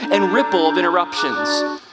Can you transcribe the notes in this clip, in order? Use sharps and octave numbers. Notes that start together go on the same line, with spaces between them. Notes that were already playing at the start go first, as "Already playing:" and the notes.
D4 A4 A#5 G6
G#4 A#5 D6 F#6
D4 F#4 D5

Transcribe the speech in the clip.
and ripple of interruptions.